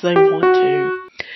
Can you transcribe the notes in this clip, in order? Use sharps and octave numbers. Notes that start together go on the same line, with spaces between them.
G4
F#4